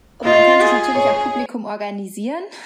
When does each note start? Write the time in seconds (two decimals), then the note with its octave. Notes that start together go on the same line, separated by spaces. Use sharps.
0.24 F4 D#5
0.60 G#4
0.95 C#5